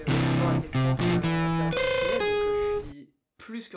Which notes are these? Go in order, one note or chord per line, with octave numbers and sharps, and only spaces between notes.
C3 E3
C3
B1 F3
E3
B4 C5
G#4